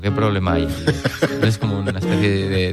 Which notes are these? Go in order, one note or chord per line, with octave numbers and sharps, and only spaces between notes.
C#3
G#3 C#4
C#3
G#3 C#4
C#3
F3 A#3 D#4
C#3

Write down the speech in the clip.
¿Qué problema hay ahí? detrás?". Él es como una especie de,